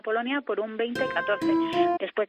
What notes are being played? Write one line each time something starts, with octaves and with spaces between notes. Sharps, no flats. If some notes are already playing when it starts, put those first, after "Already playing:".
C5
E4
F4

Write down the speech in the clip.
Polonia por un 20-14. Después